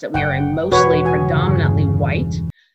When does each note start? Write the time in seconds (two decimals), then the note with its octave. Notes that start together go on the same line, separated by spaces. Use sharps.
0.14 F#1 F#5 G5
0.72 E1 F#4 B4 C#5
1.05 G1 C#3 F#4 G#5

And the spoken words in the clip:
that. We are a mostly predominantly white,